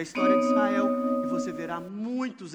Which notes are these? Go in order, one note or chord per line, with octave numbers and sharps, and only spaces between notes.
B3 C4 D#4 C#5 D#5 D#6